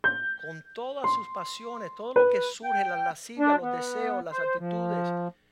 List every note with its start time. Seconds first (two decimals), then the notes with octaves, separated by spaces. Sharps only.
0.04 G6
1.04 C6
2.16 B4
2.63 G5
3.39 D4
3.62 B3
4.31 C5
4.60 F3